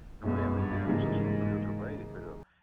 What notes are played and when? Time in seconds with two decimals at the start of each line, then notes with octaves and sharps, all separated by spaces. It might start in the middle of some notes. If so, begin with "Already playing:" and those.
0.24 B1 F#2 B2 G#3 B3
0.55 G2
0.86 G#2 C#3 E3 G3 A#3 D#4